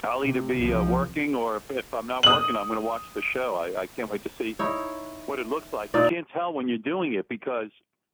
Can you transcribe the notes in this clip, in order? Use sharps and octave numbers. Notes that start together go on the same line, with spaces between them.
C3
C2 F3
D#6 F#7
D#4 E4 C#5
A#2 D#4 F4 D5